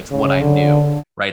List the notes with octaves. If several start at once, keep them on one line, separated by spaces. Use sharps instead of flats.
C#3
D3